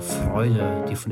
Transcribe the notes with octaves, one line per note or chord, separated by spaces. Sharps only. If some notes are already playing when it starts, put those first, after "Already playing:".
Already playing: F2
C#3 G#3
A2
G#3 C#4 G#4
C#3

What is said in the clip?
Freude, die von